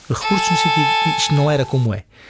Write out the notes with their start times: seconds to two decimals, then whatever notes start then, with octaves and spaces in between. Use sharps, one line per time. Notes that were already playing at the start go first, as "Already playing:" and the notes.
0.21 A4 G#5